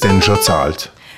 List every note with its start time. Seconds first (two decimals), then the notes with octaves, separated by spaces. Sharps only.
0.02 B4
0.09 A4
0.22 G#4
0.35 A4
0.47 C#5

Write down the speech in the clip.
dann schon zahlt.